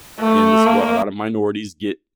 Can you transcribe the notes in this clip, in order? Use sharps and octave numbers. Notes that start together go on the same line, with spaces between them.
A3
A#3